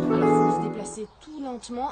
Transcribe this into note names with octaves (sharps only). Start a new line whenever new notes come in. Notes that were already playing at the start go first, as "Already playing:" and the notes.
Already playing: E3 B3 D4 F#4
A4
G#4